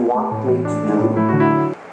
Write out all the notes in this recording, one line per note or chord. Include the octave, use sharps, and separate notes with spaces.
A3
A2
E3
D4
A3
A2
A3 E4
D3 F#4
E4
F#3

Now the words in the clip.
want me to do